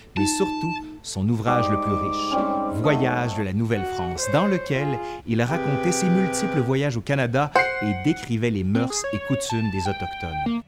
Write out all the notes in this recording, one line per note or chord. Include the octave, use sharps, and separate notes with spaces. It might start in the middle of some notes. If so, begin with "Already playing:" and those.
D#4 F4 A5
G#2 G3 D#5 D6
G3 C4 C#4
F#3 A3 D#5
F#4 F#5
C5 C#5
F4 G#4
C3 G4 G#4 B4
C5 F#5 C7
C4
G#4
C#5
A5
G5
A#3